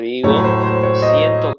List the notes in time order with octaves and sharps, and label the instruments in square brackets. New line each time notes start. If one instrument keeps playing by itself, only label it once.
[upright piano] A2 F#3 A3 C#5
C5
C5
C#5
D#5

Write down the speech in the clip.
digo, siento